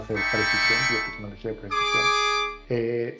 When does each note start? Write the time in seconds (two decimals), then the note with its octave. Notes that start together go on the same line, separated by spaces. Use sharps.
0.16 D#4 A4 E5 G5 B5 C#6
1.71 G#4 D6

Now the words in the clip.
a ser precisión, biotecnología de precisión, eh,